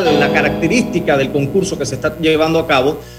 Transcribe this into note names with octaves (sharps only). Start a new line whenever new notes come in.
D#2 G#2 E3 F#3 B3